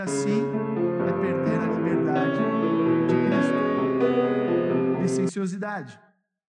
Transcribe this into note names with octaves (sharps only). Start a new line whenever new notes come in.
C#3
C#3
A3
F3
G2
C4
A3
E3
C3
C#4
A3
E3
B2
B2
C#4
G#3
C3
B3
G#3
F3
C3
C3